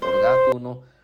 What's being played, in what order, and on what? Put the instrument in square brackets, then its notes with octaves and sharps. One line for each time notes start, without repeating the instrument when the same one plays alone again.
[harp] C5